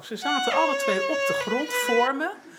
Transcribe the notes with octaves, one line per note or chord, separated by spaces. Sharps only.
F#5
C#5
C#5
B4
B4